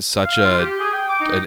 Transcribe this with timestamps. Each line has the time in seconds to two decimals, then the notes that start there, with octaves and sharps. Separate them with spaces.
0.24 F5
0.45 F4
0.59 G4
0.80 G#4
0.93 G5
1.08 D6
1.20 D#4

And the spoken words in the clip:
such a an